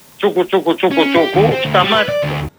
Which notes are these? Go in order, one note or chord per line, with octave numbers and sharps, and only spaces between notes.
C#4
G4
D#2
C4
D2
G3
B4
D5
D2